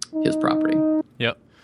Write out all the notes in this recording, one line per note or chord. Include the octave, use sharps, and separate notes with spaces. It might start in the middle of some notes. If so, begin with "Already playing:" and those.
D#4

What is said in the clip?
his property. Yep.